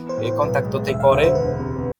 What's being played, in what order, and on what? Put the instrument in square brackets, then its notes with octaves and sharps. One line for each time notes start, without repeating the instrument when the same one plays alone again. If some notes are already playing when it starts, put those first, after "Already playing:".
Already playing: [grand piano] E3 B3
[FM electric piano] C5
[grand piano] A2
[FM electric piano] C5
[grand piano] B1 [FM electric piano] B4
[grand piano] G#3
[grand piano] E1 [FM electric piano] E5
[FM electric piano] F5
[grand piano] D2 [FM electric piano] E5
[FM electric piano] C5
[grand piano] E1 [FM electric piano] B4
[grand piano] C3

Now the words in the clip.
e, kontakt do tej pory